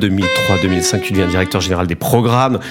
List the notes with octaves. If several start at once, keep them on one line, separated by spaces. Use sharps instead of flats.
C5
F#4
D4